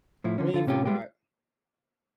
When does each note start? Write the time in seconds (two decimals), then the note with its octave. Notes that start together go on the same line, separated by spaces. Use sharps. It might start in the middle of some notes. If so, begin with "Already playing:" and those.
0.24 A2 F3 E4
0.38 D3 F3 C#4
0.54 D3 F4
0.67 A2 C3 C#4 F4 G4
0.86 G3 G#3 B3 G4